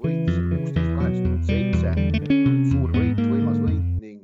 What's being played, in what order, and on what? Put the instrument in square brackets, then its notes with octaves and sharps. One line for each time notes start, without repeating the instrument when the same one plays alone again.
[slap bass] C#3 E3
F2
C#3 E3
E2 E3
B2 F#3
E2
B2 G3
E2
D3 G3
A3
G2
C#4
C3
E2
G#2 B3
G#2 A#3
D3
F2